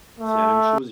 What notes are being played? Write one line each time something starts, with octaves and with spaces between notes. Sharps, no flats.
A3